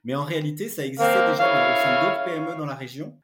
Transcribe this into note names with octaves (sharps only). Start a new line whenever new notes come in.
A#3 C4 F5
E4 C#5 F5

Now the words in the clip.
Mais en réalité, ça existait déjà au sein d'autres PME dans la région.